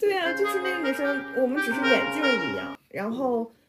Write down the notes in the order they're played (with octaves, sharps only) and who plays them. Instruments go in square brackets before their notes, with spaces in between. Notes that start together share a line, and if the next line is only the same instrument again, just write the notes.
[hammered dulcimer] C#3 [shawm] C5
[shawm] G#4
C5
A#4
G4
G4
[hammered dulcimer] C3
[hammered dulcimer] C#3 [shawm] A#4
[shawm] A#4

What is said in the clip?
对啊，就是那个女生，我们只是眼镜一样，然后。